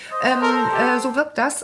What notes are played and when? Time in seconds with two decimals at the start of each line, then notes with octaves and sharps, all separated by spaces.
0.12 C5 D#5
0.42 A4 A#4 C5
0.72 G4